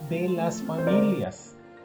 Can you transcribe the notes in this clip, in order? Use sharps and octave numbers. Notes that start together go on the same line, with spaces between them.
F3
A3
C4
C5
D3 A#4 D5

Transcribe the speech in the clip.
de las familias.